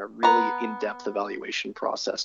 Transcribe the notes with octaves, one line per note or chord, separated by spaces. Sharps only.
B3 A#5